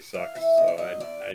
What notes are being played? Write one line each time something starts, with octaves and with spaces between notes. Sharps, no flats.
E3 F5
E3 E5
E2 D#5
D5
F#3 D#5
E2 D5